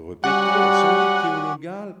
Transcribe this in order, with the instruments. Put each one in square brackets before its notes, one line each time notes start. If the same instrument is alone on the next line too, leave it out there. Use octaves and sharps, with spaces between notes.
[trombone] G3 [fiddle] C#4 G#5 [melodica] F#4 G4 [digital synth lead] F#5